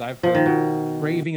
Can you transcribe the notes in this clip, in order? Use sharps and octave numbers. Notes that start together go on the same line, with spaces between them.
F3
D#3
B2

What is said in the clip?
I've heard, raving